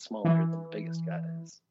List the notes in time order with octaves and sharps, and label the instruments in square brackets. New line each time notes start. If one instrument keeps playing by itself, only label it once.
[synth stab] E3